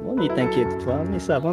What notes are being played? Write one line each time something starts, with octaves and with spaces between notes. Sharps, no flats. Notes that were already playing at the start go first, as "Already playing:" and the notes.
Already playing: A3
F#3 B4
E4
F#3 A4
F#2
F#2
F#2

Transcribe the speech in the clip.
oh, mais t'inquiète pas mais ça va